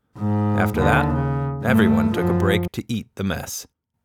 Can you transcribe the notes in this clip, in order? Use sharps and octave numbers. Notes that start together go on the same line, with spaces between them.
G#2
D#2 D3
C#3
G2 A3
F#2 F3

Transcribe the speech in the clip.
After that, everyone took a break to eat the mess.